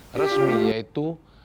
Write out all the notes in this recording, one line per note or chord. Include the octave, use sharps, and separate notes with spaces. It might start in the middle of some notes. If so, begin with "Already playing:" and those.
D4 G4
F4
A3